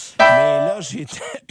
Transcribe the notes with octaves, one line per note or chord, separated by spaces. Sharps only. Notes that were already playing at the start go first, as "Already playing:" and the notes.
D5 E5 G5 B5